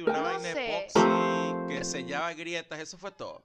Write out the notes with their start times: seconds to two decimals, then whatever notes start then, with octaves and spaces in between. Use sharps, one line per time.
0.07 A#4 G5
0.95 F3 A3 C4 G4 A#4 C5 A#5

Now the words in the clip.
una No vaina sé. epoxi que sellaba grietas, eso fue todo.